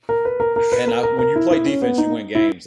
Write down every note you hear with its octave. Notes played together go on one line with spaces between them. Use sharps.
A#4
B4
A#4
A#4
B4
A#4
A#4
A#4
E4
E4
C#4
B3
D#4
E4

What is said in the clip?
And I, when you play defense, you win games.